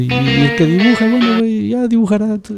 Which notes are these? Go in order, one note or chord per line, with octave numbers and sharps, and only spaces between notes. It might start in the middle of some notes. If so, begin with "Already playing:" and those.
B3
A#3
A3
F#3